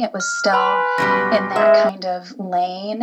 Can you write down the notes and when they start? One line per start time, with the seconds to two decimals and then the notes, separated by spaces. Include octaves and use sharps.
0.20 F6
0.53 B4 G#5 B5 C6
0.98 F#2 B2 G3 A#6
1.56 G#3 E5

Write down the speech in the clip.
It was still in that kind of lane.